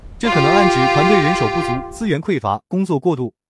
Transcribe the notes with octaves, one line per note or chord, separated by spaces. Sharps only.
F4 G4